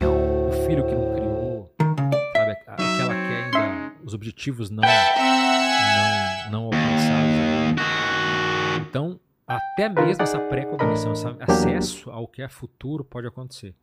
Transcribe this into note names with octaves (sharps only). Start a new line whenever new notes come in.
D2 A2 A3 F#4 C5
D#3
C#3
D5
E5
F#3 D#4 D#5 E5
C4 C#5
G#3 C#4 D#4 E5 C6
B4 E5 F#5 G5 A5
C4 E5 F#5 A#5 E6
G#5
D#2
D#3 F#4
G5
D#3 D#4 F4 A#4 B4
D#4 G#4 D5 F#5
A2 E3 D4 A#4 D#5 B5
E2 F#3 A#3 D4 G4